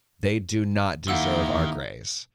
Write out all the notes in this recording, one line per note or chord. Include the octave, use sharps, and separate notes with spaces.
D#2 D#3 D#4 E4 G4 F5 F#5 E6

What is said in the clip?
They do not deserve our grace.